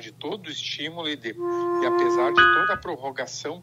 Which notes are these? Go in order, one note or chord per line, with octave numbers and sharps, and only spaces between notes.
F4
D#6 F#6 G#6